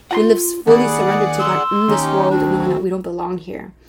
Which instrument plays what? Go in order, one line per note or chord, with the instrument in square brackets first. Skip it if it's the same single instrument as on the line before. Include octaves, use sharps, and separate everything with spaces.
[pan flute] F4 [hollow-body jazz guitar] F#5 A#5 C6
[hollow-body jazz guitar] D#2 A#3 [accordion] G#4 D5 F#5 [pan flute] B5
[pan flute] C6 [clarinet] E6
[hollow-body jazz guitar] D#2 [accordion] C#4 D#4 G4
[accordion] D2 C4 [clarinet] D4 [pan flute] F#4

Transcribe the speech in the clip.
We live fully surrendered to God in this world, knowing that we don't belong here.